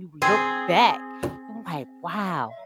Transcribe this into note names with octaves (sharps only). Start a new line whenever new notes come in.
C4 G#4